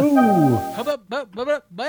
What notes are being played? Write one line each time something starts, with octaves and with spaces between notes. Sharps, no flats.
A#2 G3 C#4 D#5 G5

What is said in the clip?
boop, boo. how about,